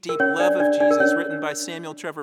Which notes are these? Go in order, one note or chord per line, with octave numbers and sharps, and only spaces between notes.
A#4
C#4 C#5
D4 D5
D4 D5
D4 D5
A#4
C#4 C#5